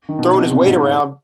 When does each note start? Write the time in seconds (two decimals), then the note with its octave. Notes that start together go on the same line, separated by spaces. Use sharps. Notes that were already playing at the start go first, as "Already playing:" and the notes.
0.09 D#3
0.19 B2
0.40 C3
0.52 B2
0.65 G#2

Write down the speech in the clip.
throwing his weight around.